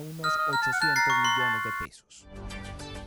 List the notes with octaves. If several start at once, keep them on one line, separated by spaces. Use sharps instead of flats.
D#5 F6
D#5
A#5 F6
A5
F#5
A5 F#6
A#5 A6 C7
C#6
C6
A5